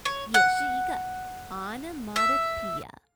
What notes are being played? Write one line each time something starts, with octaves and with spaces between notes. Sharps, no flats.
C#5
F#5
E5